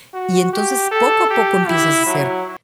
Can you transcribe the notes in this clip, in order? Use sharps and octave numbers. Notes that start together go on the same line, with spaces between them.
F#4
G4
A4
G4
E4
F#3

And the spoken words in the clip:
y entonces poco a poco empiezas a hacer